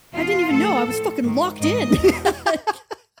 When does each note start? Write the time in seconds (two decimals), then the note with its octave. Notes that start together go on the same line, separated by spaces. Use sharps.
0.12 E2 B2 F4
0.49 A2 F3 A4
0.86 A2 F3
1.23 G#2 D#3
1.60 G#2 E3 D#5
1.97 E2 B2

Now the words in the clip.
I didn't even know I was fucking locked in.